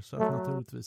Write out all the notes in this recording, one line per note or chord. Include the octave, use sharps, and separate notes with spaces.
F#3 A3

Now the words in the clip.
Så att naturligtvis